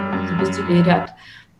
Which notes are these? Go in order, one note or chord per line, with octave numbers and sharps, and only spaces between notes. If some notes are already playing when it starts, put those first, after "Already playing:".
Already playing: F#2 G3
F#2
F#2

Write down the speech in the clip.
запустили ряд